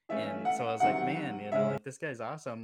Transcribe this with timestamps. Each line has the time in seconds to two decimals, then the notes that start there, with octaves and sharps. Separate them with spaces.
0.09 E3 A3 C#4 E5
0.45 F#5
0.80 C3 D#3 F#3 C4 F#5
1.52 C#3 G#3 C#4 E5